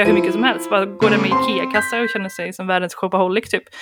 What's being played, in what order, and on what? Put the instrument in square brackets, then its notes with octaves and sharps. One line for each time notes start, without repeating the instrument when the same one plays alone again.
[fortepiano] F3 [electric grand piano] E4 D#7
[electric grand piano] C#3 A3 B3
[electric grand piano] C4 [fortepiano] C6
[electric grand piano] G6 B6